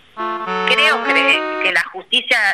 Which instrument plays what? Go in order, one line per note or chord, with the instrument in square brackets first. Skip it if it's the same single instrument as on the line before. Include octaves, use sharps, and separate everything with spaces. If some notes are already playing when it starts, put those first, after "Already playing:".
[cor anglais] A3 [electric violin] F4
[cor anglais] A3
[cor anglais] F#3 [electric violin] A4
[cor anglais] A3
A#3
[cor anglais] C#4 [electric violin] A4
[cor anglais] D#4 [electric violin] F#4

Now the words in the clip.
creo que, que la justicia,